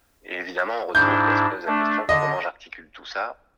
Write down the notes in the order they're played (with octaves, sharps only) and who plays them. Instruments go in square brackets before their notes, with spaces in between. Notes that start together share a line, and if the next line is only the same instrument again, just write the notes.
[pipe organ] G#2 D4 E4 [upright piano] G6
[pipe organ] A3 D4
[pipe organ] D3 [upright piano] D#5